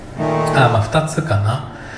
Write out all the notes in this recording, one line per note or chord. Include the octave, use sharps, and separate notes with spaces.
A#2 D#3 A3